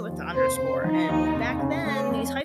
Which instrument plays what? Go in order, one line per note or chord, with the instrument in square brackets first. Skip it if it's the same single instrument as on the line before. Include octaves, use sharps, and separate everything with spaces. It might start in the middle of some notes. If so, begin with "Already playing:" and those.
Already playing: [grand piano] F3
D#2
[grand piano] F1 [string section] C5
[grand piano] C#3
[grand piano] F3 [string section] D#4
[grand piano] D#2
F1
C#3
[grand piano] A3 [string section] C#4
[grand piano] F2